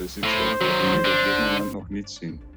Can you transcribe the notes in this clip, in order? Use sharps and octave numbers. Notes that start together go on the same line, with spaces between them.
A2 C5
D#3 F#3
D3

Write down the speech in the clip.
is iets wat we hier op dit moment nog niet zien.